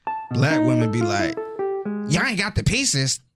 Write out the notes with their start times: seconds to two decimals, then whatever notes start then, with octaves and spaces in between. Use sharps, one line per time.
0.07 A5
0.31 B2
0.50 D#4
0.81 A4
1.01 F4
1.19 E4
1.37 A4
1.59 G4
1.85 G#3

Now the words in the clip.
Black women be like, "Y'all ain't got the pieces.